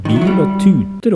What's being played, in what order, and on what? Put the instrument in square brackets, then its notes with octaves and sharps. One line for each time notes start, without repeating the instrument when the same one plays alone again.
[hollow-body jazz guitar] D#3
F#3
E4
F#3
G3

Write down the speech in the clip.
bil og tuter,